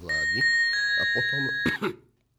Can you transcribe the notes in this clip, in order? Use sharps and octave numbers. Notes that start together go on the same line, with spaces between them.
A#6
A#6
G#6